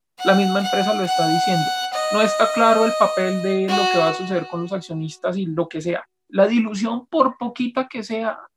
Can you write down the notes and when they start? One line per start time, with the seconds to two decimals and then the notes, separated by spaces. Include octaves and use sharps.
0.19 F#5
0.62 F#5
1.06 F#5
1.94 D#5
3.68 F#4